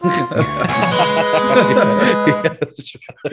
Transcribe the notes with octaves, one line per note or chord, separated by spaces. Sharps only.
F4
D2 C#6
B1 C#5 G#5
G#3 B4